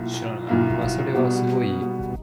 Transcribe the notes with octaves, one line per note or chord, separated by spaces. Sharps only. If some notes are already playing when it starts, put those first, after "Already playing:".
Already playing: B1 A#2 A#3 E4
B1 A#2 A#3 E4
B2 G3 B3
B2 G3 B3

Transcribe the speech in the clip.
知らない。まあ、それはすごい